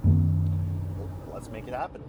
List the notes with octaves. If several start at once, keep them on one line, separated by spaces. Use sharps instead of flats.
F#2 D#3 A3 B3